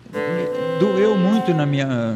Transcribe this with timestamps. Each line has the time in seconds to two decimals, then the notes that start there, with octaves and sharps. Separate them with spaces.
0.14 D3 B4
0.51 C4
1.33 F#5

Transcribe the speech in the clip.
doeu muito na minha